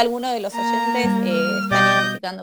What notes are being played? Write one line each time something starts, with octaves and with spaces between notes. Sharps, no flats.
A#3 A#5
G3
F6
B2 G4 D5 D#5 F5 D6 G6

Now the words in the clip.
algunos de los oyentes eh, están identificando